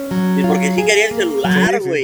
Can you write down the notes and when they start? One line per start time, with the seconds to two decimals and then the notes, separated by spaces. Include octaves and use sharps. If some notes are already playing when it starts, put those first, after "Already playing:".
Already playing: C#4
0.11 F#3
0.44 F4
0.78 G#4
1.11 A#3
1.44 F#3